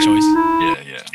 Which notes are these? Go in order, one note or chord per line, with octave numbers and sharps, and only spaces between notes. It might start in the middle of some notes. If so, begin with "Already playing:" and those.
Already playing: D#4
E4